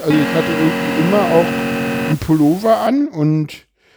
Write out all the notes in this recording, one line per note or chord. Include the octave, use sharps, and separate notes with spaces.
A#3 C#4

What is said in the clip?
Also ich hatte irgendwie immer auch einen Pullover an und